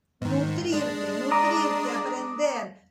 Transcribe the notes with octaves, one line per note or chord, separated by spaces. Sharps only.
G#2 D#3
G#3 D4
A#5 D6 D#6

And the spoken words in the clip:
nutrirte, nutrirte, aprender.